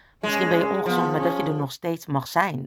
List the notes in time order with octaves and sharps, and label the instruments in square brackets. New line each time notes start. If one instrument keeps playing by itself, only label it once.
[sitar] G#3 [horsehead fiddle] C#4
[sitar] F3 [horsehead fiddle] B3
[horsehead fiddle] C#4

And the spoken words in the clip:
misschien ben je ongezond, maar dat je er nog steeds mag zijn.